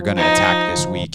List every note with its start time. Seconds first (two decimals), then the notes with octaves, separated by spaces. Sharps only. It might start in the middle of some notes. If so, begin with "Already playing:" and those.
Already playing: F3
0.17 D#4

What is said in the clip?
going to attack this week